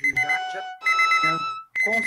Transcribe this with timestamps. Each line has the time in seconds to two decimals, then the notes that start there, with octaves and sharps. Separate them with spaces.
0.17 F#5
0.83 E6